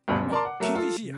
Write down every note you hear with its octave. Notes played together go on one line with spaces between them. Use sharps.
G1 D2 G2 B2
F#2 C3
A#4 D5 A5 A#5 C6 D6
F#5
F#3 A3 A#4
F4 A4